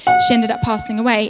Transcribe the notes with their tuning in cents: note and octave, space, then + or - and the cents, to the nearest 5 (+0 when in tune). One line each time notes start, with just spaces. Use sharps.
F#5 -30